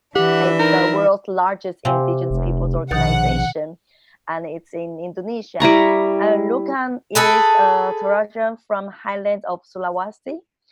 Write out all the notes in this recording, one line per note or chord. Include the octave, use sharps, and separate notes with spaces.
E3 D4 G4 E5 F#5
D#4 A#4
C3 F5 G5 G#5
F1
A#1 B2 D#3 F#5 A6
G3 E4 A#5 C#6
G#4 A4 B4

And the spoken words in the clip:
It's the world's largest indigenous peoples organization, and it's in Indonesia. And Lukan is a Torajan from highlands of Sulawesi.